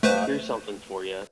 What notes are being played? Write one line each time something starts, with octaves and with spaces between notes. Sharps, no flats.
A3 B4 C5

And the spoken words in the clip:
hot. Here's something for you: